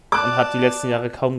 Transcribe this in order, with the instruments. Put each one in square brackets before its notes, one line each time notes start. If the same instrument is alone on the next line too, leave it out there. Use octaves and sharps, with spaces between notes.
[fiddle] D5 A5 [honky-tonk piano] D6 F#6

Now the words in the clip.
und hat die letzten Jahre kaum